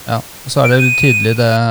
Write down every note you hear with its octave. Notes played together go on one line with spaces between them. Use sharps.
D7
G6
D#7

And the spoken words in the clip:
Ja, og så er det tydelig det,